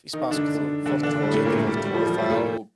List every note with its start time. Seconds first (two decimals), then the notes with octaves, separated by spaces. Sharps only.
0.13 D#3 D#4
0.31 D3 D4
0.86 D3 D4
1.03 D3 D4
1.22 G3
1.33 A2 A3
1.45 A#2 A#3
1.58 A2 A3
1.67 G3
1.77 A3
1.85 G3
1.95 F3
2.07 F3
2.18 G3
2.30 A2 A3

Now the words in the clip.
испанската Тук в, Формула твой, 4. в твоя файл